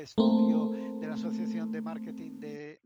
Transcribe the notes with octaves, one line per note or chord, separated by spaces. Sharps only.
A3 A#3 C4